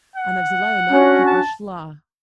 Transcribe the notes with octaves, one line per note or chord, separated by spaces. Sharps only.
F#5
C#4 D4 F#4
A5